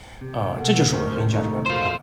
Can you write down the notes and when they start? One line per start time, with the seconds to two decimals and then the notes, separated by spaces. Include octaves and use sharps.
0.21 C3 G4
0.56 B2 A#3 A4 F#5
0.89 D#2 A2 C3 D#3 C#4 A#4 C5
1.32 D#4 A4 C#6
1.66 F2 A#2 F4 F#4 A#4 C5 G6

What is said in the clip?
啊，这就是我的核心价值观啊。